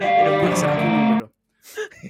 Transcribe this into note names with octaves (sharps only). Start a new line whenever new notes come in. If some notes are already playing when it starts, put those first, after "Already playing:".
G3 F5
G4 D5
F3 D4
D3
A3 A#4